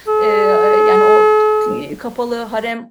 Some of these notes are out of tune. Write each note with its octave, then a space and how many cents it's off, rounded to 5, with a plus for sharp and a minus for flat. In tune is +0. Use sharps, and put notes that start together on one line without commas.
A4 -45